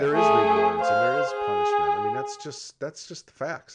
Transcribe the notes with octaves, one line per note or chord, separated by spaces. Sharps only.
A3 G#4
C5 F5
G#4